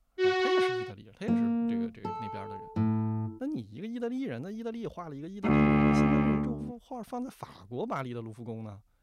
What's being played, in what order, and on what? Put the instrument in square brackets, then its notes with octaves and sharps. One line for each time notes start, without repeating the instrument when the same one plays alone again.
[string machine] F#4
[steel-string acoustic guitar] A#3
A4
A2
[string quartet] D2